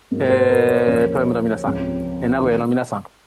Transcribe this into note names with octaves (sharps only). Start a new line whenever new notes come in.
G#2 F#3 A#3
C5
A#4
C#5
D#2 C#3 F3 A#3 C#5
C#2 C3 F3 C4
D#3 A#3